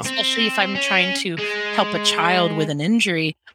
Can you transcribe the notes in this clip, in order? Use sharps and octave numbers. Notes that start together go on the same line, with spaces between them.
C4
C#4
G#3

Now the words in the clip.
especially if I'm trying to help a child with an injury.